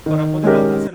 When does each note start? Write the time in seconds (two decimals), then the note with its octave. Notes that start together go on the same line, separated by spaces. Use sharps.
0.06 D#3
0.44 G#3 C#4 G4 A#4